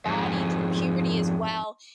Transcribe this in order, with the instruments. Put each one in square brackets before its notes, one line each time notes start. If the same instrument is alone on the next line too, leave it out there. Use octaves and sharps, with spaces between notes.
[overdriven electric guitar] F2 G#2